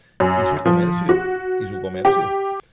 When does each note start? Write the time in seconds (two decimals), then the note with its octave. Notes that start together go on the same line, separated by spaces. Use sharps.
0.20 F#2
0.66 F3
1.09 F#4
2.05 G4